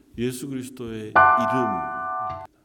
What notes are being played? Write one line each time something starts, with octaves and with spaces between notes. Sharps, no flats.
E5 F#5 A5 C6 D6 F#6